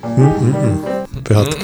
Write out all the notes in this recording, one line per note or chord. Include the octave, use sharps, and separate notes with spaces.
A#2
G#3 D#4 G4
G#2
D#3 G3
D#3
G3 C4